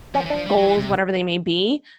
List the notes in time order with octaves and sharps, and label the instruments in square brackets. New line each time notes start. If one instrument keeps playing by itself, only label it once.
[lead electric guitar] F3 [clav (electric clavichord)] C#4
[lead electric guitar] E3
[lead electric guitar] F3 [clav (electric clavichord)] D4
[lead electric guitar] G3
F#3
E3
C3